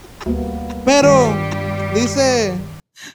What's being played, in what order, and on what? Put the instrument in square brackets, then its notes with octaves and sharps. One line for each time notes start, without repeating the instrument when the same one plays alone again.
[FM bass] D2 [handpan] G3 A#3 B3
[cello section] G2 G3 G4 [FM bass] D#3 [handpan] F4